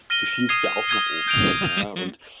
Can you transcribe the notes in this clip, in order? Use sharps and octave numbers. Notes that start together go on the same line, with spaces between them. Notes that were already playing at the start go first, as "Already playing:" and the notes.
F6 A#6 D#7 G7
D#6 G#6 C7 D#7 G7
D#6 G#6 C7 D#7 G7
G6 D7 F7
F7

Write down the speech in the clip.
du schielst ja auch nach oben. Ja, und